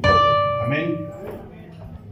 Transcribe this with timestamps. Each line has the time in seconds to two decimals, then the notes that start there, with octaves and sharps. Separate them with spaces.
0.04 D5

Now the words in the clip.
poder. Amén.